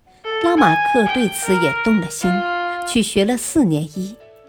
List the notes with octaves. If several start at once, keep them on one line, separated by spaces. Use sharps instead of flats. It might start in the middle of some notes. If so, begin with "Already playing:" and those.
A4
G#5
G5
A#4
F4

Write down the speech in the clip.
拉马克对此也动了心，去学了四年医，